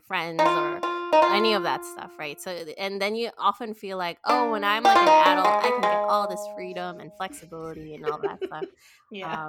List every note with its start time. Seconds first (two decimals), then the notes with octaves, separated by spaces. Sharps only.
0.39 D#4
0.45 F4
0.83 F4
1.13 D#4
1.22 F4
4.29 D4
4.85 G4
4.95 F4
5.07 D#4
5.26 D4
5.44 G#3
5.64 B3
5.83 G#3